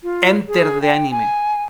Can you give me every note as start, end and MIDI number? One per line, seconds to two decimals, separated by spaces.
0.03 0.33 65
0.48 0.81 68
0.82 1.10 79
1.11 1.63 80